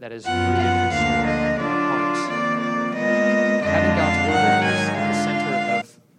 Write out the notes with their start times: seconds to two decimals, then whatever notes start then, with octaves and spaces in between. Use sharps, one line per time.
0.25 F#2 F3 B3 F4 F#5
0.59 F#5
0.92 D2 D3 F3 A#3 F5
1.26 D#5
1.59 D3 F#3 D4 F4 D5
2.27 F2 D#3 A#3 D5
2.61 D5
2.94 A#2 G#3 B3 D#5
3.61 F2 D3 G#3 D4 F4 D#5
3.96 F5
4.30 G#2 D#3 F#3 F#5
4.63 G#5
4.96 D3 G#3 D4 F4 F5